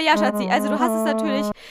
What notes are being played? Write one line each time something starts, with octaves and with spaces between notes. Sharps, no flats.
G#3
G#3
F#3
G#3
B3
A3
G#3